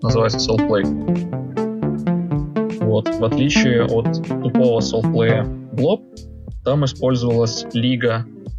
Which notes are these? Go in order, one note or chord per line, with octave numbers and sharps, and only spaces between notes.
C3
C3
D4
D2
F3
C3
A3
D2
F3
D3
A3
F3
E4
D3
A3
C2
E3
C3
A#3
C2
E3
C3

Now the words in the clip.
Называется self-play. Вот. В отличие от тупого self-play Blob, там использовалась лига,